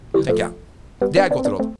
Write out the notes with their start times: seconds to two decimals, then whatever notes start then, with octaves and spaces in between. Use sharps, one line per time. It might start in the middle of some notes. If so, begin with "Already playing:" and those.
0.14 E3 G3
0.29 F3 A3
1.02 G3 B3
1.16 B3 D4
1.31 B3 D4
1.39 C4
1.45 B3 D4
1.59 A3 C4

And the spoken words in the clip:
Tenker jeg. Det er et godt råd.